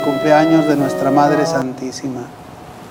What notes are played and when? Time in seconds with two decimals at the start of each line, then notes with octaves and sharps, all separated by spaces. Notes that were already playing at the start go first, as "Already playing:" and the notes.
Already playing: G3 E5
0.80 F#3 D#5
1.25 E3 D#5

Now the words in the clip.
cumpleaños de nuestra Madre Santísima.